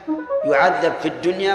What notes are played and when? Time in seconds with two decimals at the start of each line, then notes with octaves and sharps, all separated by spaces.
0.07 D#4
0.18 B4
0.29 C#5
0.41 D#5
0.51 C#5
0.73 B4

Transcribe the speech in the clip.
يعذب في الدنيا